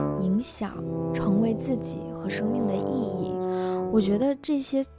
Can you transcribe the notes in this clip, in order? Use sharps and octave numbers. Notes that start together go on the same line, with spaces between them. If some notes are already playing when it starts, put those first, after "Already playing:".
Already playing: D2 D3
E2 C3 E3
E3
G2 D3
F#3
F#2 E3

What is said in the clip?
影响、成为自己和生命的意义。我觉得这些。